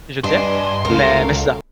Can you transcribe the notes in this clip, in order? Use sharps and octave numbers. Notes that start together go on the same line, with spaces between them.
G2 D4 B4 D#5 G#5 C6
C#2 F#4 A4 A#4 F5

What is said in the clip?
je veux dire, mais, Mhm. mais c'est ça.